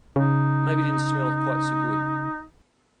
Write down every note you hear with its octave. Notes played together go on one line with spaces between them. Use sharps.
C#3 D#4